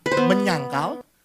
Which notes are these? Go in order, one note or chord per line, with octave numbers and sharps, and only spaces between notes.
B4
C5
B3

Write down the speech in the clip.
menyangkal,